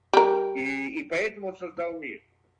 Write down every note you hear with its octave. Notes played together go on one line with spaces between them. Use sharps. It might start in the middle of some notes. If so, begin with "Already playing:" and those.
G3 A#4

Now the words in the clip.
И, и поэтому он создал мир.